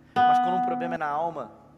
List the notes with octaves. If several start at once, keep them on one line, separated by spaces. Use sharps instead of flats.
B3